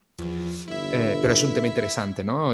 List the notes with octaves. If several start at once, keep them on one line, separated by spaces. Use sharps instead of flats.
E2 F3
G1 E4 E5